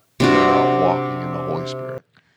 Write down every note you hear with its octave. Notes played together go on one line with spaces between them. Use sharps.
C3 D4 F#4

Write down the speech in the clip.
that are not walking in the Holy Spirit.